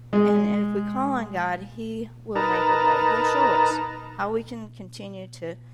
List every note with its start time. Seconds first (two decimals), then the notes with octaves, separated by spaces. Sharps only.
0.13 G#3
2.36 D#4 A#4 B4 A5 A#5